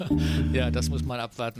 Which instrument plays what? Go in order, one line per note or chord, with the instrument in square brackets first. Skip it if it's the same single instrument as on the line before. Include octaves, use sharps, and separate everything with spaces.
[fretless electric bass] D#2 D4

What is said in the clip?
ja, das muss man abwarten.